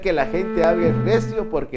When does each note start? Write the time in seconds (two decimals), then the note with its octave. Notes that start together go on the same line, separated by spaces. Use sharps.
0.18 A3
0.83 B2 G#3 B3